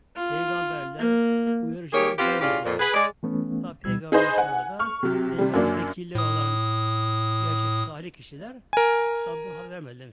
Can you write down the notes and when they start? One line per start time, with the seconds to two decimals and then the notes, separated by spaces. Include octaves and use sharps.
0.16 F4
0.99 A#3
1.93 D#3 A#3 G4 G#4 C#5
2.18 B3 C4 F4 G4 B4 C5
2.40 A2 C#3 F4 G4 D5 F5
2.64 F2 A#2
2.80 G#4 B4
2.94 G#3 D5
3.23 E3 A3 B3 C#4
3.84 D2 B2 G3 E6 G#6
4.12 D#4 G#4 B4 C5 D#5
4.38 F#5 G#5
4.79 C#6 F6
5.03 C3 F#3
5.38 C3 G3
5.54 F#2 F#3 A#3 D4
6.15 A2 D#6
8.73 A#4 G#5